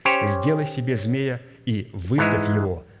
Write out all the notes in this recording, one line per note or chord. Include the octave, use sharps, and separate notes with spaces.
C#4 G4 C5 C#5
G#2 E3 G#3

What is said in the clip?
«Сделай себе змея и выставь его